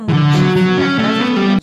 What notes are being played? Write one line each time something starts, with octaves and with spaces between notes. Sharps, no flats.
E3
D3
F#3
F#3
C#4
A3
B3
G3